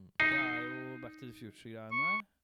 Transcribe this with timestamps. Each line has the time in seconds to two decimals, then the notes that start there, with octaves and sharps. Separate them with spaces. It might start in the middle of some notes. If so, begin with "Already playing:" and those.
0.20 D#4 C7
1.92 C#6